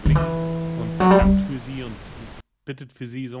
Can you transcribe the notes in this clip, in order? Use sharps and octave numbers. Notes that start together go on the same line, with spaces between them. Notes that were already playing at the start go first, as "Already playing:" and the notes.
D#3
E3
F#3
G3
G3